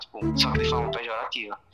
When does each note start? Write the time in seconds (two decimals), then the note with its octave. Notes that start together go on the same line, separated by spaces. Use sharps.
0.21 D2 E4
0.34 C#4
0.54 D#1 D#2 A4
0.83 G4 E5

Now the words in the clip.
Tipo, só que de forma pejorativa.